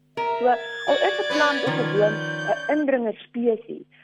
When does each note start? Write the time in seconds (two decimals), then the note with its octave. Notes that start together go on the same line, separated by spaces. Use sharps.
0.17 A#4 E5
0.53 G#6 A6
0.88 F#4 D5
1.30 B3 C#4 B4
1.66 D#3 F3 D5
1.99 G6